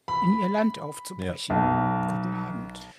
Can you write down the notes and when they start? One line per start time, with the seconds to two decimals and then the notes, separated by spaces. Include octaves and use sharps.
0.08 B5
1.50 B1